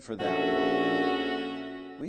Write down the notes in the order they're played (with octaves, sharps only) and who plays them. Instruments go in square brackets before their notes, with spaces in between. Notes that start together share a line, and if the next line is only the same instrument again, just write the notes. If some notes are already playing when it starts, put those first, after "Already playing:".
[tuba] A#1 [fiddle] C#4 E5 [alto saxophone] F#4 [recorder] A4